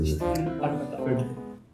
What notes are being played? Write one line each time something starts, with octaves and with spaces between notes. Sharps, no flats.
F3 D4 F4
F4
C4 E4
D3
C4
B3 D4
C3 A3 C4
C4
G#3 B3
G#3 B3